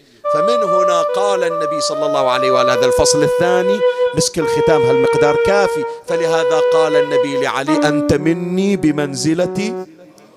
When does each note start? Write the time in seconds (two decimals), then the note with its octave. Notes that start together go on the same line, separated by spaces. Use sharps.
0.25 D5
0.66 D5
1.09 B4
1.50 D5
1.92 D#5
2.33 D5
2.75 B4
4.42 A#4
6.08 B4
7.67 D#4
7.74 D4
8.17 F#3
9.41 F#3